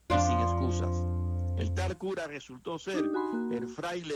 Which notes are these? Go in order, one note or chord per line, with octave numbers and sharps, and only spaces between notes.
F2 F3 D4 F4
D4 D#4 G4
D#4 F#4 G#5 B5 C6
A#3 F#4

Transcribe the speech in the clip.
y sin excusas. El tal cura resultó ser el fraile